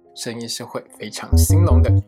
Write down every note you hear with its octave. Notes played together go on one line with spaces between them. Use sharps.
E2
G2
E2
G2